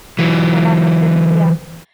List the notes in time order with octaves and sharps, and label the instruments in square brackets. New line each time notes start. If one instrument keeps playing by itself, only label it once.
[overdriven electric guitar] E3 F#3